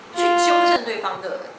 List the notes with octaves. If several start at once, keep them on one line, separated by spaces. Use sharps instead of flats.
F4